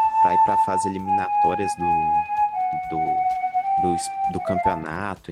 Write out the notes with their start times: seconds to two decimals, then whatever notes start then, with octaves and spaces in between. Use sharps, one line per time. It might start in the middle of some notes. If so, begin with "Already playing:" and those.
Already playing: A5
1.05 G#5
1.79 G#5
2.52 F#5
3.53 F#5
3.62 G5
4.37 F#5
4.45 E5
4.54 F5
4.63 A5